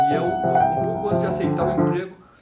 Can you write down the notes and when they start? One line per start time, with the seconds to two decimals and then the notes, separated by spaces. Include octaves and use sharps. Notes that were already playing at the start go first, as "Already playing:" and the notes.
Already playing: F#5
0.11 C3 F3
0.27 C2
0.43 C3 F3
0.55 F#5
0.60 C2 G5
0.77 C3 F3
0.94 C2
1.10 C3 F3
1.27 D2
1.44 D3 F3
1.60 D2
1.78 D3 F3